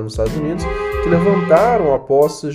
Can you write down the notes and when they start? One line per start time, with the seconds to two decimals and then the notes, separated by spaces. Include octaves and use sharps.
0.23 E3 F#3 A3
0.57 G4 G#4 C5
1.13 F3